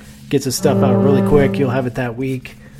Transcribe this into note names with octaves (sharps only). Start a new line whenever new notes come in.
A2 G3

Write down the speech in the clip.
Gets his stuff out really quick. You'll have it that week.